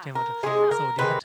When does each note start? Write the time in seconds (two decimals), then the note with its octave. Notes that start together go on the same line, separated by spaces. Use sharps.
0.15 A#4
0.43 C3 F3 G#3 G#4
0.71 A#4
0.99 C3 D#3 G#3 B4